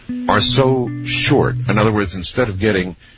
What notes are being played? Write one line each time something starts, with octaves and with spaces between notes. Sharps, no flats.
B3
B2
D4
B2
B2